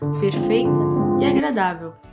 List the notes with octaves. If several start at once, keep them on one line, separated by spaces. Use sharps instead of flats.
D3
F3 G#3 C4
D3
F3 G#3 C4